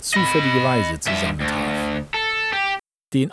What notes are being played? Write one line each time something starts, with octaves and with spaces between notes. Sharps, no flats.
D#5 B5
G2 E5
D2
A4
G4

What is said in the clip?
zufällige Weise zusammentraf. Den